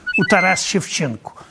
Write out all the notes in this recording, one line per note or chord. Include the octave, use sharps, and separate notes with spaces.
F#6
E7
F#6
B6
C7